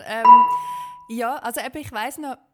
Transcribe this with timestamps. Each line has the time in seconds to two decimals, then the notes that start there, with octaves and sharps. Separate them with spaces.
0.25 B5